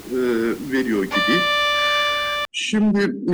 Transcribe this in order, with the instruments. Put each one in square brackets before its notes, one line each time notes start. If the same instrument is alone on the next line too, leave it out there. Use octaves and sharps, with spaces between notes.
[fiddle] D5